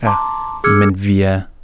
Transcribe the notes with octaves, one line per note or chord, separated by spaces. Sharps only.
A5 A#5 C6 D6
G#4 D6 E6 F6 G#6 C#7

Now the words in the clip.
Ja. Men vi er,